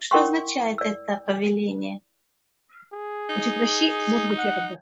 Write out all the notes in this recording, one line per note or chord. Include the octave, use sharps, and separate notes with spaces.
E4 A#4 F#5 G5 C6 C#6
D5 E6
G#4
D#4
F#5